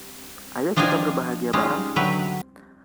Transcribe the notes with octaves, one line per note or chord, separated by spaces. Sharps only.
F3 D4 D#5 F5 G5 G#5
G3 G#3 C#4 D#4 F4
D3 F#3 B4 E5 G5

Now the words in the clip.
ayo kita berbahagia bareng.